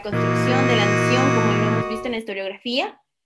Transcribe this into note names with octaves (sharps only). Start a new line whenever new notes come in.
A#2 E3 A#3 F#4 D#5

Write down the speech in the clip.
construcción de la nación, como lo hemos visto en la historiografía,